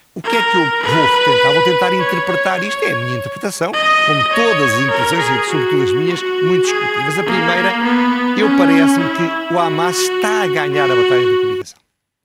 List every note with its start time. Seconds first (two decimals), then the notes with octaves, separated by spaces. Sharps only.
0.24 A#4
0.82 B4
2.00 C#5
2.28 C#5
2.57 C#5
3.73 D#5
4.33 C#5
4.90 A#4
5.19 G#4
5.49 F#4
6.08 F#4
6.66 G#4
7.25 A#3
7.83 B3
8.41 C#4
8.99 E4
9.57 F#4
10.73 F#4